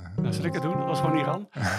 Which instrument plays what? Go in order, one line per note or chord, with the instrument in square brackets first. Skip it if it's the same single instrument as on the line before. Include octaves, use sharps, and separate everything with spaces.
[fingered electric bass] D#3 F#3
[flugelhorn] C4
[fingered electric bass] C#3 F3
C#3 F3